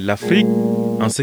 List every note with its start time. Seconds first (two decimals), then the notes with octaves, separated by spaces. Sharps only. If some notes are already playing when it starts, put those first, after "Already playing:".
0.22 A#2 G3 A3 G#4